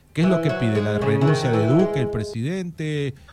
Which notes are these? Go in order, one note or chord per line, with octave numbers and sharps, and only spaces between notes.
E3
F#3
G#3
C#3
E3
D#3
F#3
E3
G#3